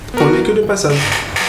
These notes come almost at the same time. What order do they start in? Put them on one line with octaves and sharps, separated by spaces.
B3 A#4 F#4